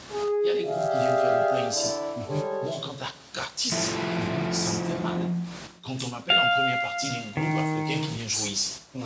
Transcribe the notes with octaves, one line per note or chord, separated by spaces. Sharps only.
G#4
G4 G#4 D5 E5 F5
D3 E4 D5
G3 G#3 G4 A4 C#5
F3 A3 E4
F5
D#3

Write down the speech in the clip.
Il y a des groupes qui viennent faire le plein ici. Moi, en tant qu'artiste, mhm. ça me fait mal. Quand on m'appelle en première partie d'un groupe africain qui vient jouer ici.